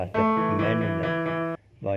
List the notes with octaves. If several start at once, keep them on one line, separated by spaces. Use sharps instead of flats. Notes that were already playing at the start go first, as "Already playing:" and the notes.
A3
E3
E3
E3
E3
E3